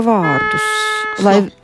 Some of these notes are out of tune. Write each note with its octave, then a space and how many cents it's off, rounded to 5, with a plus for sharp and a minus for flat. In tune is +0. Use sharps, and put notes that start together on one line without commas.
A4 -45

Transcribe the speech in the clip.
vārdus. Lai,